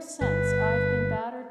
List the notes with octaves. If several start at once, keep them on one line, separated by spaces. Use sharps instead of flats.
G1 B4